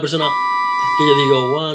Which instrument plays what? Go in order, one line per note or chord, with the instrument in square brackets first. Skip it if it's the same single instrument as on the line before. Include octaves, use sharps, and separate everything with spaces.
[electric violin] B5 D6